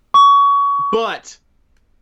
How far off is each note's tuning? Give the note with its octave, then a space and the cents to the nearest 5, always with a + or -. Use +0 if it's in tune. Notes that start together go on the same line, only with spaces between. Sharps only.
C#6 +25